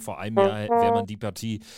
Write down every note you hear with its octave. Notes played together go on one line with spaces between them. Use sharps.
G3
A#3